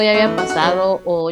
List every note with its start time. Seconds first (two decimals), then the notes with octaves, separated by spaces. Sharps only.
0.14 A3
0.26 E3
0.38 F#4
0.50 F#4
0.62 F#3